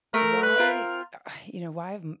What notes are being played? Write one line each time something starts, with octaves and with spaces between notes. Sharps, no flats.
A3 A#4
B4
C4 F4 A#4